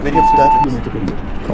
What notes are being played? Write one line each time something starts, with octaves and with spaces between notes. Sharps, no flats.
A5